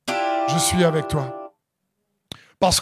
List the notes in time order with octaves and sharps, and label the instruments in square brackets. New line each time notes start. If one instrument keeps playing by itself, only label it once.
[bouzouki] D4 E4 F4 G4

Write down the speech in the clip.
Je suis avec toi. Parce